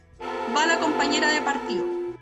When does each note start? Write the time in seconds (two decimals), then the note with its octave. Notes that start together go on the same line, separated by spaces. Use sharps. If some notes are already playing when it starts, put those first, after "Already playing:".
0.21 B3 C4 F4 G4 A4 A#4 A5
1.67 F4